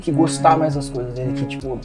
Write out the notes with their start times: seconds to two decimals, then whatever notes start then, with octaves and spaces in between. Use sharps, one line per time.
0.10 C#3
1.25 C#3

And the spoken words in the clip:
que gostar mais das coisas dele, que tipo.